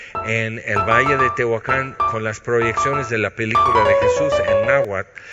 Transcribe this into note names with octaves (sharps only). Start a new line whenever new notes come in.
E6
E6
D6
E6
D6
E6
D6
E6
D6
E6
D6
C#6
B5
C#5
B4
C#5
D5
C#5
C#5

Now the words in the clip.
en el Valle de Tehuacán con las proyecciones de la película de Jesús en Náhuatl,